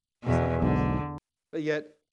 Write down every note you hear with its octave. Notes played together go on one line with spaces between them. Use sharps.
E2 B2
B1 G#2 D3